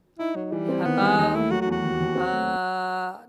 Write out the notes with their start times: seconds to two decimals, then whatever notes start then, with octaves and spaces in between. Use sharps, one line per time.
0.19 D#4 E4
0.35 F#3 D#4
0.52 E3 G3
0.69 C4
0.85 D#3 B3
1.01 G3
1.18 D#2 D#4
1.35 A3 E4
1.50 F#3 F#4
1.61 F#4
1.66 E2
1.72 F#4
1.84 D#2
2.00 D#2
2.15 C4
2.32 A3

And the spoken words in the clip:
Ya, atau uh,